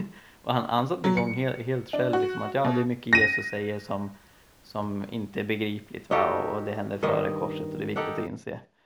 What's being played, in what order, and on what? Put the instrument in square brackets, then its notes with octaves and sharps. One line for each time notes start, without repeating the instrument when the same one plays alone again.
[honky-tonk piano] F#3
C#7
D4
F#4
B2
A#6 D#7
[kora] D#4 F#4 G4 A4
G2 D#3 D#4 D#5
D#4 G4 A4 F#5